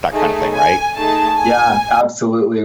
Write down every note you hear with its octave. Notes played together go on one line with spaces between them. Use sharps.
A3 D#4 G#4
G#5
A3 D#4 G#4 A5
G#5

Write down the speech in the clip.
that kind of thing, right? Yeah, absolutely.